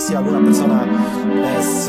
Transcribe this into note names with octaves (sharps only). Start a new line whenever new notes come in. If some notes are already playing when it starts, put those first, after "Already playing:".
Already playing: D#4 G4
G3
F#3 G#3 B3 D4
A3
G#3
A3
G3 G#3 B3 D#4
A3
G#3
A3
G#3 B3 D4 G4
F3
F3